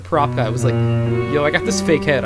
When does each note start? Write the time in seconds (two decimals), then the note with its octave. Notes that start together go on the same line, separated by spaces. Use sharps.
0.14 B2
0.57 A#2
1.09 F#4
1.62 G3